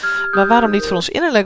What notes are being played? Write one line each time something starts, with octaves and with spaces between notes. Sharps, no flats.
G4 F6 G#6
G4
G4 D#6 G6
C5
D#4
A#4